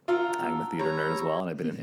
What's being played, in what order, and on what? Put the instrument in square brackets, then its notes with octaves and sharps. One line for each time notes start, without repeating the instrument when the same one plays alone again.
[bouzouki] D4 F#5 A#5 [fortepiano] F4 [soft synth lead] E6
[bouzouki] G3 [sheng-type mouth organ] C#5 A#5